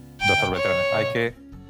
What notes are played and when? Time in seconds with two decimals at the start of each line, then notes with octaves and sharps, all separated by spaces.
0.21 G5
0.56 C#5